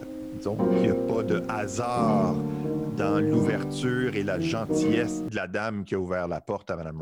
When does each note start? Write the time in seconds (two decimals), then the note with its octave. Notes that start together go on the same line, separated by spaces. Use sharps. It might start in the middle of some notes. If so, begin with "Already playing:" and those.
Already playing: C4 D#4
0.59 A#2 F#3 G3 C4 F4 A#4
1.28 F3
1.96 D2 D3 F#3 A#3 D4
2.64 D#3
2.98 D#3
3.32 D3 G3 B3
4.35 E3
4.69 D#3 F#3 A#3 D#4